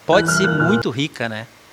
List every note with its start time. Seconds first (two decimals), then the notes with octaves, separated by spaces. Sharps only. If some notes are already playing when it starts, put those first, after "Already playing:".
0.12 E3 F#6
0.28 C2 F6
0.44 A#3 F#6
0.60 A#2 F6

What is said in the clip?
Pode ser muito rica, né?